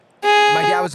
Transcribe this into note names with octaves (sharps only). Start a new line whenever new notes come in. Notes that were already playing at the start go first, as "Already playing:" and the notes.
G#4